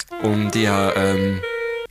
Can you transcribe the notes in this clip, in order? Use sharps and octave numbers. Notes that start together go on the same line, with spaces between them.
F4
E4
D#4
E4
F4
G4
G#4
A4
A#4
C5
B4
A#4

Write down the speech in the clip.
Und ich habe, ähm,